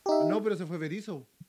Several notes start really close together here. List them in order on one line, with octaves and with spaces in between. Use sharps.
G4 D#4 E5